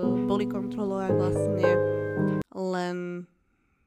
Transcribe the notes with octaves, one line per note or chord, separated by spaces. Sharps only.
B2 G3 B3 G#4
G#2 D#3 G#3 G#4 C5
B4 D5
G#4 C5
D#3 G3